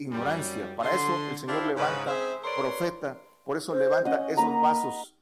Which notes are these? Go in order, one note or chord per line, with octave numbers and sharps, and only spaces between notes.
F#2 G3
D3 C6
D4 E4 G4 C5 E5 F5
G#2 C#3 B4
C4 G#4 C5 E5
A#4 B4 C#5 D5 C6
C5
C#4 D#5 F#5
A#3 B4 A#5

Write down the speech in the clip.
ignorancia. Para eso el Señor levanta profeta, por eso levanta esos vasos